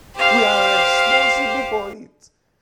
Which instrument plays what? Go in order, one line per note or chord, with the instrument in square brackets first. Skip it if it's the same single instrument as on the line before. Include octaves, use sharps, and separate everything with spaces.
[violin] G4 C5 [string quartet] F5